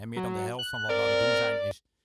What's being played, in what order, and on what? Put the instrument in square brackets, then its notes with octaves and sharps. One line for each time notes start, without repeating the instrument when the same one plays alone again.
[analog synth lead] F#3
F#6
[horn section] C4 A#4 [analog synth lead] D5